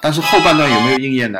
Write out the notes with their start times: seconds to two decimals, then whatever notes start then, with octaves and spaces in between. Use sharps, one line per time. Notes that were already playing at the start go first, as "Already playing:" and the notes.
0.21 G#5 B5 D#6 E6
0.62 D5 F#5 G#5 C6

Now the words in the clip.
但是后半段有没有应验呢？